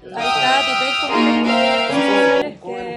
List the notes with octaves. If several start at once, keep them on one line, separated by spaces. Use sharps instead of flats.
E5 G5 D#6 F6
A#3 D#4 F4 F#4 G#4 A#4
A#4 C5 E5 F5 G5
C#4 D4 A#4 B4